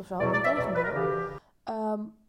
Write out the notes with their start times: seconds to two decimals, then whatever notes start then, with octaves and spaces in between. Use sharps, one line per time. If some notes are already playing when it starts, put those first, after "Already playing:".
0.20 E2 B2 F#3 D5
0.33 D5
0.44 E5
0.56 E2 B2 F#3 D5
0.75 B4
0.84 A#4
0.93 D2 C#3 E3 G4